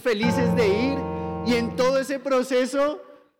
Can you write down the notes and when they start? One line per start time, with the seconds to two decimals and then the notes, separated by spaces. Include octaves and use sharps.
0.23 F2 A2 D#3 F3